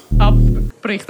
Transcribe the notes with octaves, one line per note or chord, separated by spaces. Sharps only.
D#1